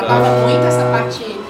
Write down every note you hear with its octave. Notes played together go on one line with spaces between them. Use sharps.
B2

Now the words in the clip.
tratava muito essa parte